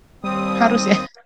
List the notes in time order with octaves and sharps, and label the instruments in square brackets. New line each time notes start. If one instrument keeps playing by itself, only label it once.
[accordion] D#2 C4 D#6 [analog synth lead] G3